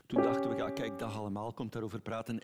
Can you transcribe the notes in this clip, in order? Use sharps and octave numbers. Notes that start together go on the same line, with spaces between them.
C#4 G4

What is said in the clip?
Toen dachten we, ja, kijk, dag allemaal komt daarover praten.